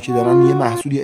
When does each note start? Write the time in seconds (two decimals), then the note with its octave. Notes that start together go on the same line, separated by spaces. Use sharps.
0.08 F#4
0.25 F4
0.41 F#4
0.57 F4